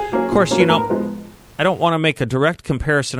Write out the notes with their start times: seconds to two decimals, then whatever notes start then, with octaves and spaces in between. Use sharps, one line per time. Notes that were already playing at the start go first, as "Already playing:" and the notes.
Already playing: G#4
0.12 F#3 A#3 C#4
0.32 A#2
0.51 F#3 A#3 C#4
0.60 B4
0.69 A2 A#4
0.89 F3 G#3 B3